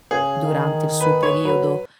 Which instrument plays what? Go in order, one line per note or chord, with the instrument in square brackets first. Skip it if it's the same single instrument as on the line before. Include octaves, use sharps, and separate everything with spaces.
[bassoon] C#3 [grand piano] G#4
[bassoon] D#3
[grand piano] B4
C#5
[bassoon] F#3 [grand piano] B4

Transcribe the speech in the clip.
durante il suo periodo